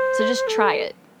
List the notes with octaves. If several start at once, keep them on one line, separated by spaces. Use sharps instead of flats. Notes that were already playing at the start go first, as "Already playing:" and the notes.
Already playing: C5
A4
A4